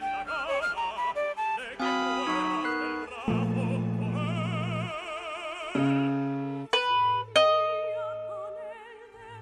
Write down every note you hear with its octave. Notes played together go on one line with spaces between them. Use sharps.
G5
F6
C#5
F6
A#5
B5
D5
A5
C4 F#4 F5 G#5 B5 D#6
F#3 D#4 C#6 B6
B3 A#4 F#6 C7
A#2 F3 A3
C#3
B4
D#5